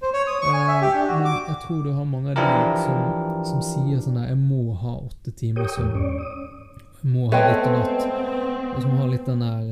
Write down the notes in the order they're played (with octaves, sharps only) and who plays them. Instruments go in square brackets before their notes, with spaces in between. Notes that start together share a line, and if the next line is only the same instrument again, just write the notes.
[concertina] C5
C#5
D#6
C#6
G#5
E5
G4
D4
F#4
D6
[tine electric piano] E3 F3 D4 E4 G4 A#4
[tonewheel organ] G4 A#4 C#5 G5 D#6
E2 G#2
C#4 C#5 D5
D#6
[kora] G#3 A3 [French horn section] B3 [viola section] C4 [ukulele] B4 C#5 G5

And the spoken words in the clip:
Uh, men jeg tror du har mange av de som, som sier sånn her Jeg må ha åtte timer søvn. Jeg må ha ditt og datt. Og som har litt den der